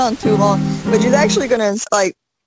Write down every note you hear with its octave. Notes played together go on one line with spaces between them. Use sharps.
D#3 G3 C4 G4
F3 G#3 C#4 G4 A#4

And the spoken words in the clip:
on too long, which is actually going to, like,